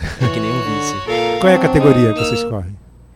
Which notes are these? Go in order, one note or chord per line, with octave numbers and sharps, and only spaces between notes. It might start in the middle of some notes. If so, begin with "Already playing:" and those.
E3 F#4 C#5
D3
A#2 A4 A#4 F5
F#3 C4 D4
D#4
A#3 E6 F6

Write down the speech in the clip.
É que nem um vício. Qual é a categoria que vocês correm?